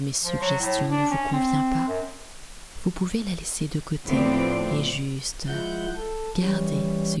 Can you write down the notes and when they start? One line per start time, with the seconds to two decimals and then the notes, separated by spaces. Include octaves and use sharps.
0.23 F3
0.41 F#3
0.60 A2
0.90 D4
1.11 C#4
1.33 C4
1.88 F#2
4.06 D2 A2 F3 B3 C4 D5
5.47 F3 G#3 E4 F#5 G6
5.96 A4
6.40 E3 G3 C#4